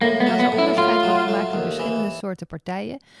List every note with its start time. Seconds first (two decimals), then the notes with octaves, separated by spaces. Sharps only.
0.01 A2 A#3
0.20 B3
0.27 F#3
0.40 B3
0.52 A2
0.59 E4
0.77 A2 F4
1.03 F#3
1.28 A3
1.53 D#2
1.79 E3